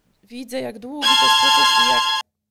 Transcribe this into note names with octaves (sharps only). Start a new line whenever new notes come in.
A5 C6 F6 G#6